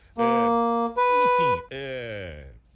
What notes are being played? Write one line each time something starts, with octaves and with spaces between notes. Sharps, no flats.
A#3
B4